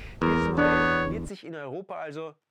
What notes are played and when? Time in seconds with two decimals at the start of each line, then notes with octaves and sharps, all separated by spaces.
0.22 E2 A#4
0.58 B3 D4 C#5